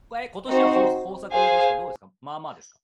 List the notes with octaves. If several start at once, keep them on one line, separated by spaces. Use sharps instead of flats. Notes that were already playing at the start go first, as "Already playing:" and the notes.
C4 D#4 F#4 C5
G#4 C5 F5 G#5